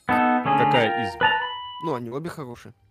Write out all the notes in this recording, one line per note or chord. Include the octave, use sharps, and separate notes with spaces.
B3 D#4 A4
D3 A3 C#4 G#4
F4 A#4 G5 A#5
B4 A5 A#5
B5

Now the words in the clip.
Какая из? Ну, они обе хорошие.